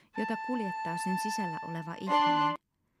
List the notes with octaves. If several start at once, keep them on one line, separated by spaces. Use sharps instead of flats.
A5
D4 A5 C6 F#6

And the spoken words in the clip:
jota kuljettaa sen sisällä oleva ihminen–